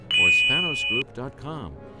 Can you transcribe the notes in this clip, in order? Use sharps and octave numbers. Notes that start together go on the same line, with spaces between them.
D#7 F#7